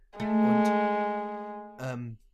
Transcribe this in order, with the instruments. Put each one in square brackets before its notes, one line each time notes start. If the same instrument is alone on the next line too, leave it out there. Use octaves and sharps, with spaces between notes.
[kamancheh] G#3 [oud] A3